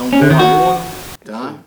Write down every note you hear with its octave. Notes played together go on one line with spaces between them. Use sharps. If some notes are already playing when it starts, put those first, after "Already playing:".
C#4
D3
D#3
F#4